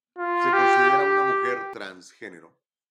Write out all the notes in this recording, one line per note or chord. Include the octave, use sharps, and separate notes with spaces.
F4
G4
G4